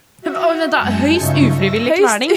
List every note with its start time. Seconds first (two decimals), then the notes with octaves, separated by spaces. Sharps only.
0.21 F#4 E5
0.79 F#2 G#3 G#5 A5 G6 C#7
1.17 G2 C#3 D#4 F4 E5 C#6
1.55 E6 A#6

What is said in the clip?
vent da, Høyst ufrivillig høyst kveling.